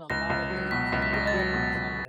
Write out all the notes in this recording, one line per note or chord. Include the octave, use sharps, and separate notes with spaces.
C#2 A#6
C#2
F#3
B2 B6
C#2
B6
C#2 A#6
A6
F#3
A#6
B2
C#2